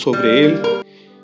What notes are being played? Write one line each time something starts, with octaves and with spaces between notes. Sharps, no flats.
G3
A#3
A#4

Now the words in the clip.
sobre él